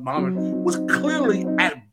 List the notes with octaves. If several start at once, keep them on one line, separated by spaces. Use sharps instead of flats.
F#3
C4 D#4
F#3
C4 D#4
F#3
C4 D#4
F#3
C4 D#4